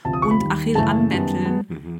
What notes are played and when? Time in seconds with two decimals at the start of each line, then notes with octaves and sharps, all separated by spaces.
0.05 D2 C3 F3 A5
0.13 D#6
0.22 C#6
0.31 B5
0.40 D#2 D#3 G3
0.75 F#2 C#3 E3 A3 A5
1.10 F#2 D#3 G3 B3
1.45 G#3 B3